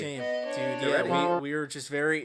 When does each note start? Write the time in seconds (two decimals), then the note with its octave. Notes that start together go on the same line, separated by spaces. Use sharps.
0.15 B3 D#5
0.45 D4 C#5
1.08 F3 A4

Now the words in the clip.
same, dude. Get yeah, ready. we we are just very.